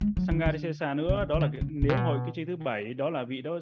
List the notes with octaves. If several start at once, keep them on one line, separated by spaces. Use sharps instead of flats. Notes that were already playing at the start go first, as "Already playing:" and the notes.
G#3
F#3
D#3
D3
C3
C#3
D#3
D3
C#3
B2
C3
B2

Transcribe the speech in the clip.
Sangarisesa nữa đó là cái, nếu hội cái chi thứ bảy đó là vị đó